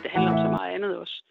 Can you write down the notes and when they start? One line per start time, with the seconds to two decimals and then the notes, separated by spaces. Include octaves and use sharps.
0.15 A2 E3 F#5
0.32 E5